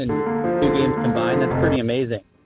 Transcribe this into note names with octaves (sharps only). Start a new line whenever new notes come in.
D3
A#3
F3
D3
D3
A#3
F3
D3
F1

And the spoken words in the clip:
in two games combined. That's pretty amazing.